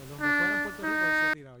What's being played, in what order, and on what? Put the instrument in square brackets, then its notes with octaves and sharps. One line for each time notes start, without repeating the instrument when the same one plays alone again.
[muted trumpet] D4
D#4